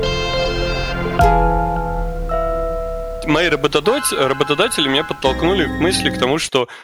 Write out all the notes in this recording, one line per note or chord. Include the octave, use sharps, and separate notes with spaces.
C5 C6
E3 G#4 G#5 A5
B4 E5 E6
G#5 C6 E6 F#6 G6
B1 G#2 C4 G#6 A#6